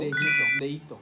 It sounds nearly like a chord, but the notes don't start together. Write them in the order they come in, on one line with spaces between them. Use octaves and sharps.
F#6 B6 D#7 D7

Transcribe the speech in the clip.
De Hito, de Hito.